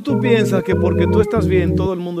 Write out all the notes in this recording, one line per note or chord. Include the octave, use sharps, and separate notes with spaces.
B2 G#3 A#4
A#4
A#4
F#2 F3 G#3 B4
A#4
G#4
F2 D#3 F#3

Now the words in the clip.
tú piensas que porque tú estás bien, todo el mundo